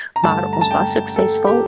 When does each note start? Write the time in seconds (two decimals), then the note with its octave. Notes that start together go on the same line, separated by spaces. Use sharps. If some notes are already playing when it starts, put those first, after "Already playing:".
0.16 A#5
0.24 G2 D3 A3 A5
0.53 A#5
0.61 A5
0.71 G5
1.16 A4
1.47 G4